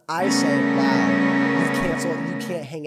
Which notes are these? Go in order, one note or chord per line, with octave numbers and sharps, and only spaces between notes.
C#3 G3 A3 B3 C#4 A#4